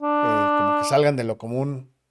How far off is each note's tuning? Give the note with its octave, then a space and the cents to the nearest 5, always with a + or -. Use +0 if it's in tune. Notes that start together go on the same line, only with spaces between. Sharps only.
D4 +5